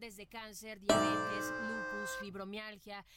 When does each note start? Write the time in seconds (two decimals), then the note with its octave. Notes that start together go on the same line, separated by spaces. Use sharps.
0.89 B1 G#2 C5 D5 E5